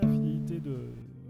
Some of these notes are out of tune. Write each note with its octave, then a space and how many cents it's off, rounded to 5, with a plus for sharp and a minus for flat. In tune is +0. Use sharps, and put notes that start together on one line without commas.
D3 -15 A3 +0